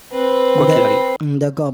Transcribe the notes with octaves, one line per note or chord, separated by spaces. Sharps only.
C4 B4